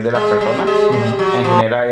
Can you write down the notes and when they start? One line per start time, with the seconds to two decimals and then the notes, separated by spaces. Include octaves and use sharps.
0.15 G#3
0.41 G3
0.67 G#3
0.92 G3
1.19 F#3
1.44 F3